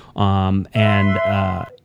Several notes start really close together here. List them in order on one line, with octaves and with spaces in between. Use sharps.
E5 B4 C6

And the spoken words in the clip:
um, and uh,